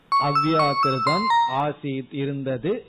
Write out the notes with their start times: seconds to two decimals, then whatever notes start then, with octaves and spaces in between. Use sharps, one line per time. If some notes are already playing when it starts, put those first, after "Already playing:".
0.12 C#6
0.35 E6
0.59 C#6
0.83 E6
1.07 C6
1.30 A#5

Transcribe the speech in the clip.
அவ்யாக்கிருதம் ஆசீத் இருந்தது.